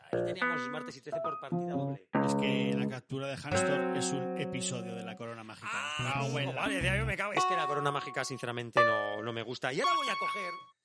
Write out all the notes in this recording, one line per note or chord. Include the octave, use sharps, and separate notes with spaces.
A#1
B3
E5
D#6
F3
C#3
C#2
F#3 C4
B2
C3
C#4
C2
F#4
D5
C#6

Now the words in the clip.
Ahí teníamos martes y 13 por partida doble. Es que la captura de Hanstor es un episodio de la corona mágica. Ah, Cago en amigo, la vale, de ahí me cago. Es que la corona mágica, sinceramente, no, no me gusta. Y ahora voy a coger,